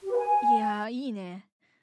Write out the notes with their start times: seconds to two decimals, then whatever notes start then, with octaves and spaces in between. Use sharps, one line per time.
0.04 G4
0.11 B4
0.17 G#5